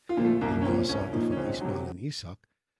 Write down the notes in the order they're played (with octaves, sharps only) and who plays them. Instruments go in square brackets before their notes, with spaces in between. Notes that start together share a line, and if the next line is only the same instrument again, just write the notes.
[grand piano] F4
A#2 F3
A3
C2 A#3
C#4
A#2 C4
F3
C2 C#4
A#2 F3 D#4
C#4
C#2 C4
C3 F#3